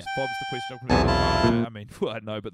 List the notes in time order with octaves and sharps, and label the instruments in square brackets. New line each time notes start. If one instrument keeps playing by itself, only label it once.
[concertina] G5
[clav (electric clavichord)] B1 E2 C3 [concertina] B3 G#5 A5
[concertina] E4 F4 A5
[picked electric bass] A#2